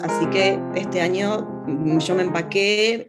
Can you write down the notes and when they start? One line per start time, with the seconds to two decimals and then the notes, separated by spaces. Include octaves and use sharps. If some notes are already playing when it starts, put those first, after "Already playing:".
Already playing: F3
0.08 G#3 A#4
0.24 C3
0.40 C3 G4
0.56 F3
0.70 G#3
0.86 C3
1.01 C3
1.18 F3
1.33 G#3
1.49 C3
1.64 C3
1.80 F3
1.90 F4
1.95 D3 D#4
2.11 G#3 D4
2.27 D3 D#4
2.43 G#3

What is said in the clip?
así que este año mm, yo me empaqué,